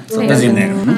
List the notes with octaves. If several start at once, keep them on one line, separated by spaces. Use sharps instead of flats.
A3
G3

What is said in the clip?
es totalmente. dinero, ¿no?